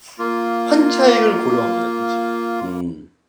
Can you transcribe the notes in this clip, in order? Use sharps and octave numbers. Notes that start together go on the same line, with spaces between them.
A#3 F4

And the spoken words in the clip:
환차익을 고려합니다. 동시에. 음.